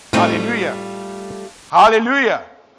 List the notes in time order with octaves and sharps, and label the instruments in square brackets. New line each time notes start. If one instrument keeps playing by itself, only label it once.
[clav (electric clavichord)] A2 C4 D#4 [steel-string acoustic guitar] G3 A3 F4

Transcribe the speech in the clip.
Hallelujah. Hallelujah.